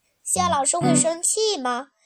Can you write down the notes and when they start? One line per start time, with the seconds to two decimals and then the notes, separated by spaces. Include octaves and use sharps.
0.36 F#2
0.81 D3 F#3 B3 D4